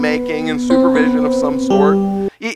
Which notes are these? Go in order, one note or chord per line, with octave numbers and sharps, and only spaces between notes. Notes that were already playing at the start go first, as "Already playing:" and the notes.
Already playing: B3 B4
C4 C5
B3 B4
G3 G4